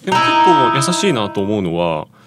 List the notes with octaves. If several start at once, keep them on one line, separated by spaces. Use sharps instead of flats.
D#4 E4